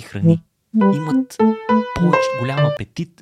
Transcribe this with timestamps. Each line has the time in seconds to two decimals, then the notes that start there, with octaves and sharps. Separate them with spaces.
0.22 E3
0.74 A3
0.81 G3 B4
1.10 C4
1.39 A3 A4
1.69 A3 B4
1.98 F3
2.13 C5
2.57 D3 D5